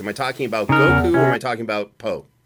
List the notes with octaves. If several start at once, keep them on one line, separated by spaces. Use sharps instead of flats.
C#3 D#4 A#4
E2
C3 C#4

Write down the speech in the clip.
Am I talking about Goku or am I talking about Po?